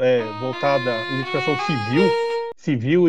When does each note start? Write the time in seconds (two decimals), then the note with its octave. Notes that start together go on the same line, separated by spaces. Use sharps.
0.18 D#4
0.53 F4
1.24 F#4
1.59 G#4
1.95 A#4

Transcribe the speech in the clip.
é voltada à identificação civil, civil